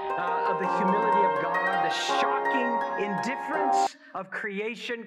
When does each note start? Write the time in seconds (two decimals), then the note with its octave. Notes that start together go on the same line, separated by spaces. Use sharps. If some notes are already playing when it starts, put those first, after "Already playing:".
Already playing: G3 C4 D#4 D#5 F5 G#5
0.10 C5
0.27 A#4
0.45 C5
0.63 F3 A#3 C#4 C5
0.88 C5
1.02 A#4
1.12 C5
1.36 C#5
1.54 D#5
1.66 G5
1.73 F5
1.91 G5
2.08 G#3 C#4 F4
2.45 A#5
2.81 G#5
3.18 G#5
3.53 G3 C4 D#4 F5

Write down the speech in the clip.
uh, of the humility of God, the shocking indifference of creation.